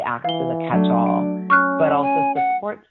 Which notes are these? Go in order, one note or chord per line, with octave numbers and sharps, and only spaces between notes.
E3 F5 G7
F#3 A3 D4
D7
C#4 C#6 F6 F#6
G#5
F#5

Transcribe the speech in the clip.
acts as a catch-all but also supports